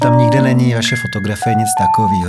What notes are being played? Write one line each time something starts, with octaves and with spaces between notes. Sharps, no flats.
D4 D5 A#5
A#3
G#6 C7
F#5
A5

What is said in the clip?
tam nikde není vaše fotografie, nic takového.